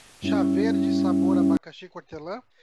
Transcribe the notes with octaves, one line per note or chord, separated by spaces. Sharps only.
G2 G3 C#4 E4